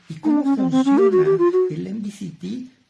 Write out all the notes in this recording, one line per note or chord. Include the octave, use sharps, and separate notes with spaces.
D#4
D4
C#4
C4
C4
C#4
G4
F#4
G4
F4
F#4